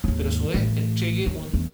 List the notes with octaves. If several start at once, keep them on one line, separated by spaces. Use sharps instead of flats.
D#2 G#2
A1
D#2
E2